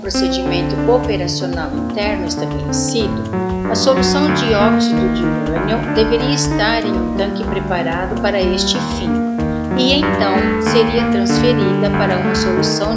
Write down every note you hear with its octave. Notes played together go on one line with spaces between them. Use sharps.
C4
D3
D4
D3
C4
A#2
D4
D3
C4
A2
F#3
G2
F#3
D2
A#3
D#3
D#3
D2
D4
D3
D#4
A#2
G3
D2
C4
A#2
G3
D#2
A#3
D#3
F#3
G2
A3
D#2
A#3
D3
G3
D2
A3
D#3